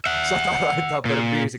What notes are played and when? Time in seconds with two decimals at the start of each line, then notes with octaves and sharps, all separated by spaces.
0.06 E5 F#5
1.05 A#2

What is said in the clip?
sata raitaa per biisi